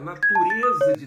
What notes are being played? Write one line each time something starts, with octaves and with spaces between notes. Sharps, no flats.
G#6
A5
A6
D#6
C#5